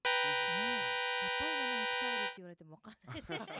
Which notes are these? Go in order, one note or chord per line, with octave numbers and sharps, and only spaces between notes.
B4 G5 A#5